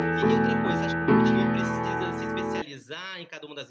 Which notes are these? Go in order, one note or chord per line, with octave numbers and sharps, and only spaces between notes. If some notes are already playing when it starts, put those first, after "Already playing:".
Already playing: E2 A4
B2 A3
E2
B2 A3